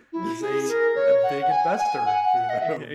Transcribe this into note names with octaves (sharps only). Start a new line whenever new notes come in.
E4
G#4
A#4
C#5
F#5
G#5
F#5
G#5
F#5
F#5
D#5
E5